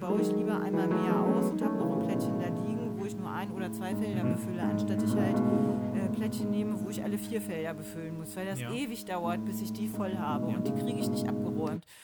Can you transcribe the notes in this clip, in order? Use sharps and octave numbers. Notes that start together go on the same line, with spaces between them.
F#3
G#3
D#3 F#3
E3 G#3
F#3 A3
G#3 B3
A3 C#4
D#4
A3 C#4
D#3
C#3 E3
A2 C#3
B2
A2 C#3
A2
G#2
B2
A2
G#2
A2
B2
A2 C#3
G#2 B2
A2 C#3
G#2 B2
A2
A2
G#2
A2
G#2
A2
G#2 B2
A2
A2 C#3
G#2 B2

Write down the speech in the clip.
baue ich lieber einmal mehr aus und habe noch ein Plättchen da liegen, wo ich nur ein oder zwei Felder Mhm. befülle, anstatt ich halt äh, Plättchen nehme, wo ich alle vier Felder befüllen muss, weil das Ja. ewig dauert, bis ich die voll habe Ja. und die kriege ich nicht abgeräumt.